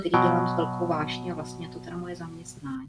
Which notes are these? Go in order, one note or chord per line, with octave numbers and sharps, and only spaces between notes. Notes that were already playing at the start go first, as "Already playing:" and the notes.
B2 F#3 G5